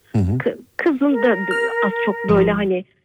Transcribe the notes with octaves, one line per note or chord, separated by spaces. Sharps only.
A#4
F6
G#1 F3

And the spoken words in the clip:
Hı hı. K- kızın da az çok böyle hani